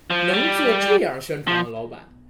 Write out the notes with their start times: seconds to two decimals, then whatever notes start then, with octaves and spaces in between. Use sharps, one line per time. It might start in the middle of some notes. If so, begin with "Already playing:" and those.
0.10 F3
0.33 G3
1.48 F3